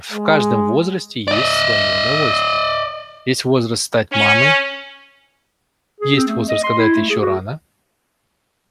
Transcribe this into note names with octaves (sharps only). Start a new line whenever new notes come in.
G#3
D5 D#5
C#4
G#4
C4
A3
D#5
C6
E4
A3
G#4
F#4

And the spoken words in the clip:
В каждом возрасте есть свои удовольствия. Есть возраст стать мамой, есть возраст, когда это еще рано,